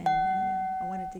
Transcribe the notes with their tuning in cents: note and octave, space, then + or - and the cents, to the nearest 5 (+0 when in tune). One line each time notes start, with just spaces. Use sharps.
F#5 +35